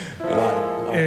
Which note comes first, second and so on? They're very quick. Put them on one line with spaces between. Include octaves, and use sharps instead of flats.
E4 F3 A4 A#3 G#3